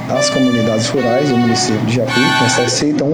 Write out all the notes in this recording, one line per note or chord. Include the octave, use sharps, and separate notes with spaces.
D5
F#4
G5 A5 C#6 F#6